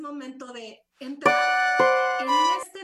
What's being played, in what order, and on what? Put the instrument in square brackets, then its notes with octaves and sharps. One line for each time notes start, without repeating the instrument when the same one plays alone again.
[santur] D5 [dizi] F#5
[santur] C5
[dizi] B5